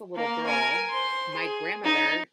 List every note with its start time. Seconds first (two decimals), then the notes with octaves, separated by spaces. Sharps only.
0.15 A#3 A#4
0.47 A#4 G#5
0.90 C5 C6
1.35 G#4
1.84 D#4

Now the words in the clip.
a little girl, my grandmother